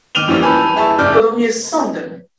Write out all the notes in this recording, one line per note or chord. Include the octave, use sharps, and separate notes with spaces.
D#3 D6 F6 D#7 F7 G7
F#2 E3 F3 G3 A#3 C#4
B4 G#5 A5 B5 E6 G6
E4 G#4 E5 A5 C#6
F#1 C#3 D5 D6 F6 G6